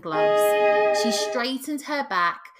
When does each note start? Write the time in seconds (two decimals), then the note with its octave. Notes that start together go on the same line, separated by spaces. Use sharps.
0.14 G#4 D#5